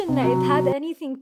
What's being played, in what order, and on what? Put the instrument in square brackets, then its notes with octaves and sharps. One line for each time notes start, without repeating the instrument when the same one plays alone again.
[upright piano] C3
F#3